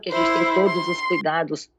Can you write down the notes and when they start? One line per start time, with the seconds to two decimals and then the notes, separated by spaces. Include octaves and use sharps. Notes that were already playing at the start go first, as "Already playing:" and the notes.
0.11 E4 C5
0.67 C6